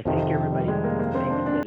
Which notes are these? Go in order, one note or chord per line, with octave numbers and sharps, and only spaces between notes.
F2 C3 D#3 F3
G3
G#3
A#3
A#3
C4
D4
D4